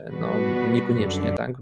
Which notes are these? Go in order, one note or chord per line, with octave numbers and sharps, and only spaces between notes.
B2 G3 B3 F#4 B4
F#2 D3 G3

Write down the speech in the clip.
no, niekoniecznie, tak?